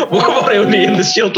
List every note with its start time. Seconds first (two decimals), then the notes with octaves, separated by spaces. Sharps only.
0.10 A#3 B3
0.64 C4 F#4 F#5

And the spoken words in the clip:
gue mau reuniin the Shield